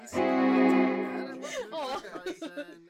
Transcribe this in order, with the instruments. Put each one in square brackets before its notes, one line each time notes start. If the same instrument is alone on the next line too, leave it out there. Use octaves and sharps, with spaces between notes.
[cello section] G3 C4 E4 F#4 G#4